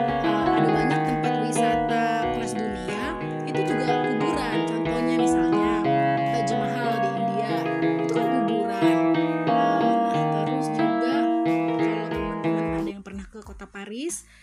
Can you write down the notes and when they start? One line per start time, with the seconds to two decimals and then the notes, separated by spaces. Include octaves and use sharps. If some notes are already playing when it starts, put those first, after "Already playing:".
Already playing: C#3 A#3 B3
0.08 C#4
0.24 G#3 E4
0.46 F#4
0.57 D#3
0.68 G#4
0.91 D#3
1.24 B3
1.55 A#3 B4
1.89 A#3
2.22 B2
2.55 B2
2.88 G#3 C#5
3.21 D#3
3.54 D#3 B4
3.70 G#4
3.87 B3 G#4
4.04 G#4
4.20 G#3 A#4
4.52 E3 A#4
4.85 E3
5.19 B3
5.52 G#3
5.84 C#3
6.17 C#3
6.51 B3
6.84 A#3 C#5
7.17 A#3
7.49 E3 A#4
7.65 G#4
7.82 E3 G#4
7.99 G#4
8.16 A#3 A#4
8.48 A#3
8.81 E3 E4
9.14 E3 D#4
9.47 A#3 C#4
9.81 A#3
10.14 D#3
10.47 D#3
10.79 A#3 E4
11.12 A#3
11.46 E3
11.68 A#4
11.79 E3 G#4
12.11 G#3 A#4
12.44 E3